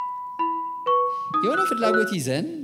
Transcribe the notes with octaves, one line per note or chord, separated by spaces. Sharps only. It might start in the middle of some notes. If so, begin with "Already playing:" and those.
Already playing: B5
E4 B5
B4 C#6
D#4 D#6
F#6
E6
F#4 A#4 C#5 E6
F#6